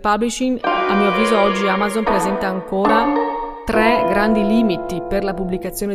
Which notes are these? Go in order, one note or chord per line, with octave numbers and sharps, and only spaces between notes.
F4 F#4 B4 D#5 G5 D6
A#4 C#5 C6
A3 B3 E4
D4 C#5
A#4
A2 F4 B4